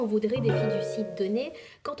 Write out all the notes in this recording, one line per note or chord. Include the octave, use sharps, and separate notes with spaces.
C#3
F#4 A4 A#4 C#5 D#5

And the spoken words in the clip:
on voudrait des fiducies de données. Quand